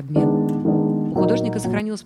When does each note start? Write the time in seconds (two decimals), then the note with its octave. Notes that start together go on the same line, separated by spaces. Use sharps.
0.16 D#3 G#3 B3 D4
0.65 D#3 G#3 B3 D4
1.14 A#2 F#3 A#3 D#4
1.64 A#2 F#3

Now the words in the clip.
обмен. У художника сохранилось